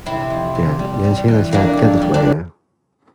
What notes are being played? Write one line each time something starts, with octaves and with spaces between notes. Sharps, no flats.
C3 C4 E4
F2
C3
G3
G3
E3
F2 A#3 D4
F2
G3
D4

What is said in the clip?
Ya, yang saya nasihatkan supaya